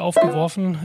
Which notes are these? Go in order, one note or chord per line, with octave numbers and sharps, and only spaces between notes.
E5
F4
B3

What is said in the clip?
aufgeworfen.